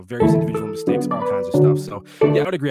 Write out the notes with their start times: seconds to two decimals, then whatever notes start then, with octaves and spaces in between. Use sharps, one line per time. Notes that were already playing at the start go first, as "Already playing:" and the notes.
0.20 E2 D3 A3 E4 A4
0.54 A4
0.87 F#2 D3 B3
1.11 D5
1.22 B4
1.54 D3 F#3 D4
2.21 D3 A3 D4 A4 D5